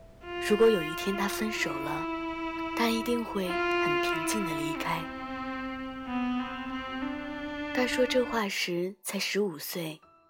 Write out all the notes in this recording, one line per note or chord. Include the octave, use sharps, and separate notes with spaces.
F4
E4
F4
E4
C4
B3
C4
C4
D4